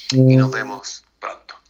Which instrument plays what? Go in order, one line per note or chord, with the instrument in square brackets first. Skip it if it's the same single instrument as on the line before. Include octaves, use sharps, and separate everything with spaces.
[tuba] C3